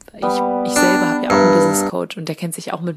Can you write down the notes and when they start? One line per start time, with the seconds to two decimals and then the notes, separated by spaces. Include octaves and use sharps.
0.22 G3 B3
0.76 G3 D4
1.30 G2 A#4 B4 E5